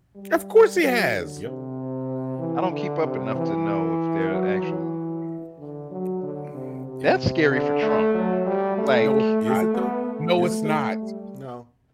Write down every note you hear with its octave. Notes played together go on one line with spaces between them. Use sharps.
G3
F#3
D3
C3
E3
D3
C3
E3
F#3
E3
D3
F#3
D3
C3
C3
D3
A3
F#3
G3
A3
A3
B3
A3
G3